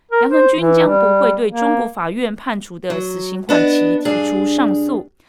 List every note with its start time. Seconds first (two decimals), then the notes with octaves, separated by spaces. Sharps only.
0.11 A#4
0.30 C5
0.56 E3
0.87 G3
1.46 A#3
2.90 F#3
3.49 B3 D4 D#5
4.05 G2 D4 G#4